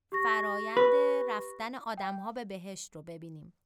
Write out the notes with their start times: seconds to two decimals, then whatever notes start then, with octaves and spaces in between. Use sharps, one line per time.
0.12 G4 C#6 A#6
0.77 B4
1.98 G5